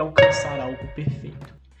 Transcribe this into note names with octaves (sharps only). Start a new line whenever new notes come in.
C#5 A#5